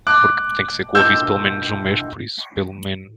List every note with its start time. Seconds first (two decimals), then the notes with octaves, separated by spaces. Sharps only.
0.07 D6 F#6
0.95 E6 G6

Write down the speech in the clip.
porque tem que ser com o aviso pelo menos um mês, por isso, pelo menos,